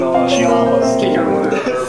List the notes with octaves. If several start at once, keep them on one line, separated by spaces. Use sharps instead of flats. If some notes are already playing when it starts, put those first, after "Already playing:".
Already playing: F3
C4 F5
C#5
A#2
A#4
A#2
C5
C4 E5
G3
G3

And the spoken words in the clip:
Nossa. Tinha lá umas. Quem que era o moderador?